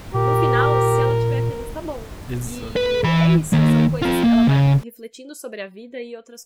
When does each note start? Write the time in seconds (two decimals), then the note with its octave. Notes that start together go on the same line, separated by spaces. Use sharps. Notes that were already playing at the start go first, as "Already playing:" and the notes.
0.14 A#2 G4 A#4
2.76 B4
3.04 E3 B5
3.53 D#3 A#3
4.02 C4 F4
4.23 A#3
4.47 C#3